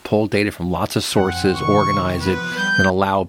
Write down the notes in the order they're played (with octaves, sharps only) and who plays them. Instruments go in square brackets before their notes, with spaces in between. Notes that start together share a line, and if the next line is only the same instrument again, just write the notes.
[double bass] F2 C4 [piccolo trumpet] F#5
[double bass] C3 D#3 [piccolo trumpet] C#6
[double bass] F3 B3 [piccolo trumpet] B4
[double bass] G3 [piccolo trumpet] G6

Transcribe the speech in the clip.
pull data from lots of sources, organize it, and allow